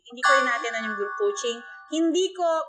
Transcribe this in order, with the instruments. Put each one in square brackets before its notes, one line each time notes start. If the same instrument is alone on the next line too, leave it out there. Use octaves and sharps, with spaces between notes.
[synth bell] G5 C#6 D6 F#6 G#6 A6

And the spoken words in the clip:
Hindi ko inatenan yung group coaching. Hindi ko,